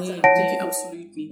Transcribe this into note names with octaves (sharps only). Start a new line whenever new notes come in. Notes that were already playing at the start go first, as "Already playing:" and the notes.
C#5 F#5 A5 A#6 D7